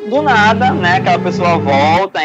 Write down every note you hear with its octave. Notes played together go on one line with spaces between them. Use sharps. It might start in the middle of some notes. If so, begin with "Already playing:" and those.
Already playing: G#4
G2 D#3 G3
A4
B2 F#3
G#4
G#2 D#3 G3 A4
A4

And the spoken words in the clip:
do nada, né? Aquela pessoa volta,